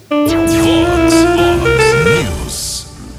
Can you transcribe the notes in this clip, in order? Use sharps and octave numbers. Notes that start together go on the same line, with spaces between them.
D4
E4
F4
E4
E4
F4
F4
A#4
A4
A#4
A#4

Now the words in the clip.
Vox, Vox News.